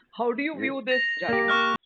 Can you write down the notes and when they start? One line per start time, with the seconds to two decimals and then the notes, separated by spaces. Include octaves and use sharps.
0.88 A#6 F7
1.29 A#3 G4
1.48 C#6 F6 F#6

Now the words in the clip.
how do you view this judgment?